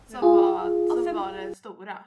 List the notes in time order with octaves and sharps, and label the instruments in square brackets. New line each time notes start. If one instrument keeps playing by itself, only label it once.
[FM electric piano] F4 G#4